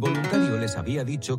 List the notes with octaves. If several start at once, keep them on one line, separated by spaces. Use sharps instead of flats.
E3
A#2
F#3
C#4